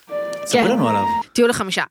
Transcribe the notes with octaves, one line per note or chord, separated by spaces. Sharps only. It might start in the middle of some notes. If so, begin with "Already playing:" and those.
D5
A3 A#3
A#5